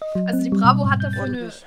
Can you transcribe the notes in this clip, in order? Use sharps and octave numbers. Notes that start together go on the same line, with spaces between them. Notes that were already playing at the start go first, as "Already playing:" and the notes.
D#5
F#3
C4
G3
B2
G#2
G6
A6